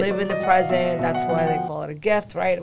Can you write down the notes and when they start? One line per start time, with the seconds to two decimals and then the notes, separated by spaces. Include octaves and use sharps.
0.10 F#3 D5
0.30 D#5
0.40 F#3 F#5
0.51 F5
0.69 B2 E5
0.85 E5
0.99 B2 E5
1.14 F#5
1.29 F3 F#5
1.38 G5
1.47 F#5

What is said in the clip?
Live in the present. That's why they call it a gift, right?